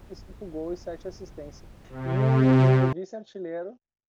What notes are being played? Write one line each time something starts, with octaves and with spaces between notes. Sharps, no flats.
C3